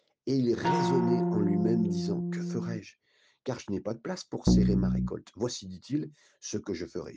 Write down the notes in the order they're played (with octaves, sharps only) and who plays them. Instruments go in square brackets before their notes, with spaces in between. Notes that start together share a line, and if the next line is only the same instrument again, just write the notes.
[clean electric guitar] F3 F4 F#4 A#5
[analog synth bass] B1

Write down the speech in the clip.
Et il raisonnait en lui-même, disant, Que ferai-je Car je n'ai pas de place pour serrer ma récolte. Voici, dit-il, ce que je ferai.